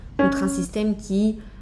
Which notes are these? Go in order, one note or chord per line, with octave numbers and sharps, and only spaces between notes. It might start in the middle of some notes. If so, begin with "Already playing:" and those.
C#4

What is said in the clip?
contre un système qui